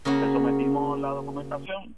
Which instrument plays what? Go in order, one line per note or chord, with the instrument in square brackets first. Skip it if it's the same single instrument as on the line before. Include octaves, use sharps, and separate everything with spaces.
[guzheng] C#3 A#3 C#4 F#4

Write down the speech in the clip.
le sometimos la documentación.